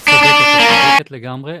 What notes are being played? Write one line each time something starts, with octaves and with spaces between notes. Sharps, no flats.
D4
D4
A#3
C#4